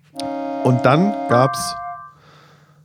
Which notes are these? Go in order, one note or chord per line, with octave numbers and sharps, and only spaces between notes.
C#4 D#4 F5
E5
C6 D6 G6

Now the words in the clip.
Und dann gab es